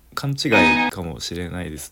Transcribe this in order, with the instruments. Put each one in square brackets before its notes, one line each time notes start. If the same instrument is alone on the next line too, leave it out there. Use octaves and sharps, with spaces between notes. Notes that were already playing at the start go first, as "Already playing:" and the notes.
[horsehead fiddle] B3 G#5 [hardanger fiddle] D#4 [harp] D#7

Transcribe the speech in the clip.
勘違いかもしれないです。